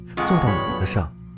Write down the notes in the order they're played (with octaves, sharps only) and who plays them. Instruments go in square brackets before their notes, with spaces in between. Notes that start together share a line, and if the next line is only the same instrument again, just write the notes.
[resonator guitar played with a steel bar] F2 [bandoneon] G#3 C#6 [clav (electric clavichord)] F4 F#5
[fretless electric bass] G2 G3 [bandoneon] C#5 B5
[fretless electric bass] F#3 B3